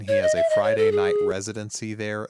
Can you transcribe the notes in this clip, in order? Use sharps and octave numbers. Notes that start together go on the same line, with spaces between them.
C#5
D#5
E5
D#5
C#5
A4
G#4